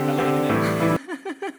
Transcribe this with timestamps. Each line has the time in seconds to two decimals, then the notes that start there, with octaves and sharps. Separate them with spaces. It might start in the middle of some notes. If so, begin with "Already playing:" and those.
Already playing: D3 C4 G4
0.18 D3 C4 G4
0.49 A2 E3 G3 E4
0.80 E3 G3 E4